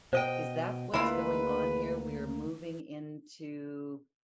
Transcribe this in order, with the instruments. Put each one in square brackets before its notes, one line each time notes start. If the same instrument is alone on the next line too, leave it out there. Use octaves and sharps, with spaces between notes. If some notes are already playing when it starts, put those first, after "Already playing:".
[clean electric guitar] B2 D#5 G5 [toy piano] C5
[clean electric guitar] D2 A#3 [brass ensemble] G#3 B4 [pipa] E4 F4